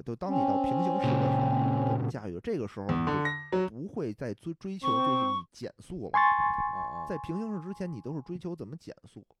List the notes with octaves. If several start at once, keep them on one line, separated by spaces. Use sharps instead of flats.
C4 C#4
A#2 C#3
E2
D3
A#6
F#3
C4 C#6
G#5 C6 C#6 A6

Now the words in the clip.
就当你到平行式的时候，都能驾驭了。这个时候你就不会再追追求就是你减速了。哦，在平行式之前，你都是追求怎么减速。